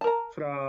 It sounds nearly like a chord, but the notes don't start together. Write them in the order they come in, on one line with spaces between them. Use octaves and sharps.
A5 A#4 A#5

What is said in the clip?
fra